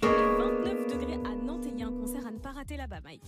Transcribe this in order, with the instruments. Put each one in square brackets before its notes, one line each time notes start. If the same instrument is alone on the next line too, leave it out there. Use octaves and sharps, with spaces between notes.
[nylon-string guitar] A#3 D#5 [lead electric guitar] B3 D4 [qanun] G#4 A#4 C#5